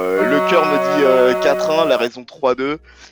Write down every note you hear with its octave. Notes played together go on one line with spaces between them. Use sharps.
F#3 D#5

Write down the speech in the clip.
Euh, le cœur me dit euh, 4-1, la raison 3-2.